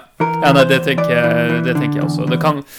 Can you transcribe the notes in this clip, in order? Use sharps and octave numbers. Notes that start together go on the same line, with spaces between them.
E3 A#4
E3
C5
E2
E3 D5
E3
E3
D3
E2
E2